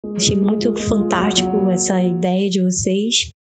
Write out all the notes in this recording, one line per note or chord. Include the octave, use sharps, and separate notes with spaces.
G#3
G#3
G#3
F4
G#3
F4
F#3
F#3
A#3